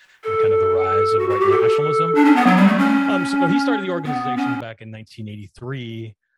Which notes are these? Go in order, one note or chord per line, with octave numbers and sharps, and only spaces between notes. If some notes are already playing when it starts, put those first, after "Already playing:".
A4
F#4
F#4
G4
A4
D4
C#4
B3
F#3
G3
A3
C#4
B3
C#4